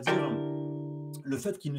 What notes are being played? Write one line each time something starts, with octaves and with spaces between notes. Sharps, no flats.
D3 E4 G4 A#4 D5 G5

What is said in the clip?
dire, le fait qu'ils ne